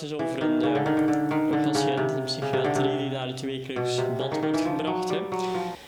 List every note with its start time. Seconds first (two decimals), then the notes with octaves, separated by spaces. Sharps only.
0.19 E3
0.41 D#3
0.63 C#3
0.75 D3
0.86 D#3
0.97 D3
1.08 D3
1.31 D#3
1.53 D3
1.75 C#3
1.97 C3
2.42 C#3
2.53 C3
2.64 D3
2.75 C3
3.76 B2
3.98 C3
4.21 C#3
4.32 D#3
4.43 D#3
4.54 E3
4.65 F3
4.87 F#3
5.10 G3
5.32 F#3
5.54 F3